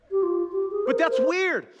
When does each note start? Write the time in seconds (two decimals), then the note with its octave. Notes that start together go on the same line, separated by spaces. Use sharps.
0.11 G4
0.23 F4
0.52 G4
0.71 G#4
0.86 C5
0.91 A#4
1.10 C5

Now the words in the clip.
But that's weird.